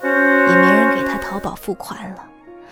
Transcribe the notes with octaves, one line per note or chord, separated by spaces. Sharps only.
C#4 F#4 C5